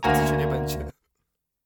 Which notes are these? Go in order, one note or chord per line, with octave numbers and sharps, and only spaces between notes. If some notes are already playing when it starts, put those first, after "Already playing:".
D2 A#3 F#4 G#5 A#5